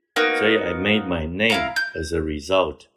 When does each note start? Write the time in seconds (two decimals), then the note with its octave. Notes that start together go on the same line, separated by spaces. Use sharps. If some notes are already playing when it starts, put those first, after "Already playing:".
0.16 A#3 B3 D#4 F#4
1.50 E4 F5 A#5
1.76 G6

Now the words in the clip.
所以 I made my name as a result。